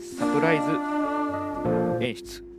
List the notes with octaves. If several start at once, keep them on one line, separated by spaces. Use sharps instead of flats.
A#3 D4
D5 D#5 F5
D#5
A#2 F3 A4 C5